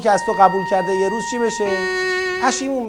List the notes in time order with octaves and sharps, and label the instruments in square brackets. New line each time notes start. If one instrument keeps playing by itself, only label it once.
[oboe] A#5
[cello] F#4